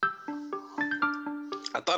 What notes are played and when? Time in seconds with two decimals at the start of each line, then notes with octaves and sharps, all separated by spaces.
0.03 G4 E6 G6
0.28 D4
0.53 G4
0.78 D4 A6
0.91 G6
1.02 D4 D6 F6
1.27 D4
1.52 G4